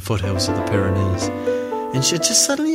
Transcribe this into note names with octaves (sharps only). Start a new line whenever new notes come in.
B3 D4 C5
C4 E4
D4 F4 A4
C4 E4
A3 C4 B4
F4
C4
B3 D4 F5
B4
A4
E4
E5